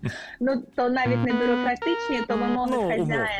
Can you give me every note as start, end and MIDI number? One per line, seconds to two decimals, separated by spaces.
1.05 1.25 46
1.30 1.68 59
1.82 2.24 70
2.30 2.55 56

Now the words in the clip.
Ну то навіть не бюрократичні, то вимоги ну, хазяїна.